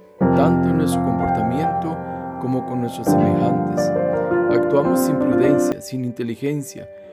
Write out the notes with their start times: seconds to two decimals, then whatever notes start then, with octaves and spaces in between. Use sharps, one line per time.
0.21 F2 C3 F3 A#4
0.92 F5
1.20 F5
1.28 G5
1.63 G5
3.06 G2 D3 F3 A#3 G5
3.42 F5
3.77 D5
3.96 C5
4.13 A#4
4.31 F4
4.49 D4
4.85 C4
5.21 D4
5.32 F4
5.43 D4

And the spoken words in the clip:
tanto en nuestro comportamiento como con nuestros semejantes. Actuamos sin prudencia, sin inteligencia,